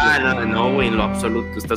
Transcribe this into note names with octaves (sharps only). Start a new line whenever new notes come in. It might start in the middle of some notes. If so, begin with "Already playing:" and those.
A#2 G3
B4